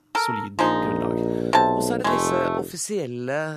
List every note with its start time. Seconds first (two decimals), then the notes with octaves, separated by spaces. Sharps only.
0.15 A4 A#4
0.59 A#1 F3 G#3 D#4
1.53 B1 C3 A5
2.04 F1 G#3 A3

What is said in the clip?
solid grunnlag. Og så er det disse offisielle